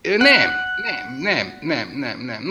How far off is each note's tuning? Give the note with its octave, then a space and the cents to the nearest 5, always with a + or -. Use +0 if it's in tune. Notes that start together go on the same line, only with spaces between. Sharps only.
F#5 +0